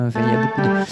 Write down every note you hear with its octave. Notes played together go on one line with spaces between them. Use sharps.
A3
G3